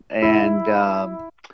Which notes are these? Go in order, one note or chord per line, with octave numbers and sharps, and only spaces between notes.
E4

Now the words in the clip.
and um,